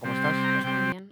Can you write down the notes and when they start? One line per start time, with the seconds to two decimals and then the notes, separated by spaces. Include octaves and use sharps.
0.04 C3 G3 C4
0.24 C6
0.44 A#5
0.64 C3 G3 C4 G5